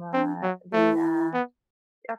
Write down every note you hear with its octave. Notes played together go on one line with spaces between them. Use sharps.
C4 D4
F#3
A3 E4
B3